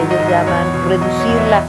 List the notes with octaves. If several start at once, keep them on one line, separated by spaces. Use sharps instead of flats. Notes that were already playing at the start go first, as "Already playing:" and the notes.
Already playing: G#2 D#3 F#3 D#5
D#5
G#2
D#5
E2 C#5
B2
F#3 D#5
C#5
E2
E5
D#5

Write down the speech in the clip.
ellos llaman reducir la